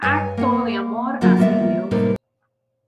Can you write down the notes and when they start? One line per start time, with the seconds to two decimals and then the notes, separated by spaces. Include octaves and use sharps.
0.02 G2 C#5 G#5
0.38 A#3 C#5 F#5
1.21 D3 F#3 G#3 A#3 C4 F4
1.38 D#3 G3 A#3 B3 E5
1.91 A2 C3 G3 A#3 D#4 B4